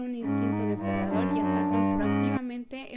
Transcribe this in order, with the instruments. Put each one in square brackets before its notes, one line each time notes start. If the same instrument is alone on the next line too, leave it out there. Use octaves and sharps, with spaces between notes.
[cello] G#2 [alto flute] C#4
[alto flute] D#4
D#4
[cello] G2 [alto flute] E4
[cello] F#2 [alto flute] D4
[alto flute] C#4
D4
[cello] F#2
G2
[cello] G#2 [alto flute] C#4